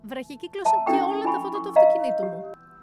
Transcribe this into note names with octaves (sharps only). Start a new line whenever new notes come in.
E5 A5 A#5
C#4 D4 E4 A4 G5 C#6
E4 G#5 B5 C#6
C#6
D#5 F5 A#5
G4